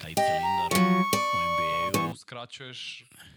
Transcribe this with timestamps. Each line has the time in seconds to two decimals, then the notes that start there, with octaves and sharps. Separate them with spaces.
0.17 G4 D#5
0.43 A#5
0.71 F3 F#3 C#6
1.13 D5
1.94 E2 C#6